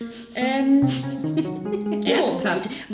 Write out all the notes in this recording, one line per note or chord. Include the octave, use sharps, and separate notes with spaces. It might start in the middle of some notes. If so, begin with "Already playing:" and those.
A#3
A#3
C3 C4
C#3 C#4
D#3 D#4
F#3 F#4
G#3 G#4
G#3 G#4
C#4 C#5
C4 C5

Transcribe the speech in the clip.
Ähm, Ernsthaft oh.